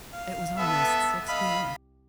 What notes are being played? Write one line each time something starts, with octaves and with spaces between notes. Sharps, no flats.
F5
B3 A4 E5
D#5 F5 B5